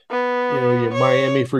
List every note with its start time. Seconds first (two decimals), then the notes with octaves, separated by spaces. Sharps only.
0.11 B3
0.94 C#5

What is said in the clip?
you know, you know, Miami, for